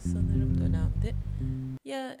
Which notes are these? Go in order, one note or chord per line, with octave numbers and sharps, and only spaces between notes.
F2
G1
C3
F2
G1
G1
G1
G1
G1
C3